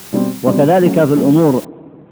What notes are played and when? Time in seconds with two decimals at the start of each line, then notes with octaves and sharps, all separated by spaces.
0.13 B2 G3 C4
0.47 B2 G3 C4
0.82 F#3 A3 C#4
1.16 F#3 A3 C#4